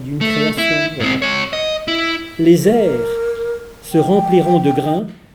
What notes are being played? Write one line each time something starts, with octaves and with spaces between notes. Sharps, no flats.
A3
E4
G#2 C4
G#3 C#5
D#5
E4
A#4
G5